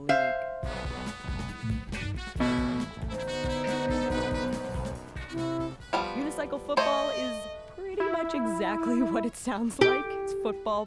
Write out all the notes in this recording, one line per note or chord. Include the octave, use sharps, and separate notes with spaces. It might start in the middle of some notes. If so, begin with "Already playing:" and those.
C5 E5 F5
F1 G#3
G#3 E4
A2
F3 G#3
E1 C4
G2 D#3
B2
D3 B3 D#4 C5
C3 E4
F3 G3 B3
A3 C5 C#5 D#5
E4
G4